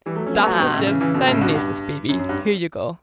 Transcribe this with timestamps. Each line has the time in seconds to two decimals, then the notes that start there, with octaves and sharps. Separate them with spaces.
0.06 E3 G3
0.16 F#3 A3
0.26 A3 C#4
0.37 G3 B3
0.46 F#3 A3
0.59 G2 B2
0.74 A2 C#3
0.87 C#3 E3
1.01 C#3 E3
1.14 B2 D3
1.27 A2 C#3
1.41 G2 B2
1.55 G2
2.09 F#2
2.19 F#2
2.29 G2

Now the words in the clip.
ja. das ist jetzt dein nächstes Baby. Here you go.